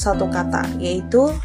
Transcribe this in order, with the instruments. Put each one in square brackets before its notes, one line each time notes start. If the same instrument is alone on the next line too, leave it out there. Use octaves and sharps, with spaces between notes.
[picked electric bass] E2 [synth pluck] C4 E5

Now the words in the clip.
satu kata, yaitu